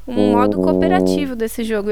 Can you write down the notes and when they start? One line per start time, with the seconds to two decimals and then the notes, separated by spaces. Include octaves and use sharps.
0.16 G#2
0.54 F#2